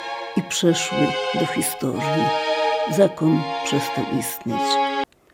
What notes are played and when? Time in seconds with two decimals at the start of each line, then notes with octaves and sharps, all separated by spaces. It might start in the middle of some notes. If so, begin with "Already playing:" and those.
Already playing: F4 A#4 C#5 G#5
0.67 G#4 C5 F#5
1.95 D#4 A#4 D#5 G#5
3.22 C#4 F4 A#4 F5 G#5
4.49 C#4 G#4 C#5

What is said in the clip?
i przeszły do historii. Zakon przestał istnieć.